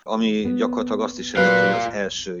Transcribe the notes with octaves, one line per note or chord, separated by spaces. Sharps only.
B3
A#2 F#3 F#4 B4 F5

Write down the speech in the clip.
ami gyakorlatilag azt is jelenti, hogy az első